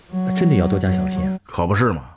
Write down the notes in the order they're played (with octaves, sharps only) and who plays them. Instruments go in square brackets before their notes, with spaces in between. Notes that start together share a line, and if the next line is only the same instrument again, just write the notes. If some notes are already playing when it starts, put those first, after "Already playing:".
[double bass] F#3
F#3